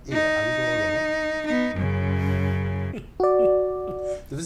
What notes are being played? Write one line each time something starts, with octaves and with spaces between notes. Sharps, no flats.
D#4
B3 D#4
F#2 C#3
F#4 D5